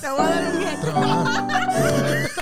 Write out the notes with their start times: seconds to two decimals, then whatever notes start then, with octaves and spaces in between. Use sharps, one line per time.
0.18 F#2 E3 G3 D4 F#5
0.95 B2 G3 D4 F#5
1.09 A5
1.22 A5
1.35 G5
1.54 F#5
1.68 F#5
1.73 C#2 C#3 F#3 A3 E5
1.83 D5
1.94 C#5
2.03 D5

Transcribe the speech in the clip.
Te voy a dar un. Trabajar.